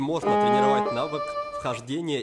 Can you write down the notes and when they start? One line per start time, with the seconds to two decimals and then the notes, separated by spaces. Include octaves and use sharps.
0.24 G#3
0.88 D5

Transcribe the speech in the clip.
можно тренировать навык вхождения